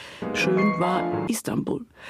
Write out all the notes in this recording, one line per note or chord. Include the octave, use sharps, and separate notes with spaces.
G3 G#3 A#3 B3 D#4
E3 A#3 C4
D#5 C#6 C7
D#5 F5 G#5 A5 B5 C6
F3 A3 D4 F4
A2 D#3 F#3 G#3